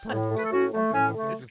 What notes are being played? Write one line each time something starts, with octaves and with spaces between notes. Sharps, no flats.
A2
A3 B4
A4
A2 C#4 F#4
A3
A2 C#4
A3